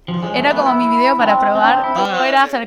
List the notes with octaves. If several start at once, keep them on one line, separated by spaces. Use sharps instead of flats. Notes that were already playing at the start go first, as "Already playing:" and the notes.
F3
G#3
A3
B3
E4
D4
C4
C4
D4
C4
E4